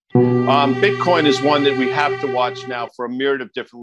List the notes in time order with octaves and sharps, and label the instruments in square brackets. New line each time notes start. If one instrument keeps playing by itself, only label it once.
[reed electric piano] B2 [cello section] G4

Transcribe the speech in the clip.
Um, Bitcoin is one that we have to watch now for a myriad of different